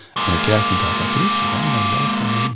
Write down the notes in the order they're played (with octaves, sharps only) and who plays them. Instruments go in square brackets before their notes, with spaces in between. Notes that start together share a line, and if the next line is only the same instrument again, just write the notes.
[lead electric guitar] G#3 A#3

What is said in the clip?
En je krijgt die data terug, zodat je zelf kan gaan zien.